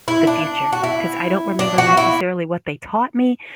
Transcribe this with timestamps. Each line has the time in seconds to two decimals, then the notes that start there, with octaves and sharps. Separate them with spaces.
0.08 E4
0.27 D4
0.73 F#4
0.83 E4
1.59 D4
1.78 F#4
1.97 E4